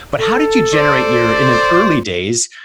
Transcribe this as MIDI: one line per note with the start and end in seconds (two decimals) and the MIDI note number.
0.18 1.68 69
0.75 1.98 72
0.75 1.98 74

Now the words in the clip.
But how did you generate your in the early days